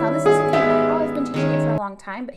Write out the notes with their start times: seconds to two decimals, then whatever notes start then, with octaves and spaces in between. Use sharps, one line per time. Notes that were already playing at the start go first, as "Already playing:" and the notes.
Already playing: D#3 G3 C#4 E4
0.26 G#4
0.53 G#3 B3 G4 A#4 E5
1.34 D#3 G#3 C#4